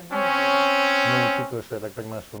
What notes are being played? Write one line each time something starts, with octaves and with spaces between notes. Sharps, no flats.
C4 C#4